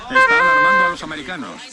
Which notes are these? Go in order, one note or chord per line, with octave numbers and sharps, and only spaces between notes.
C5
A#4
C5